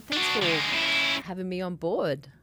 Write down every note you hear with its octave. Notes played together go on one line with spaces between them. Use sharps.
D4 F#4
D3 G#3
C#3 E4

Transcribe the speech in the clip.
Thanks for having me on board.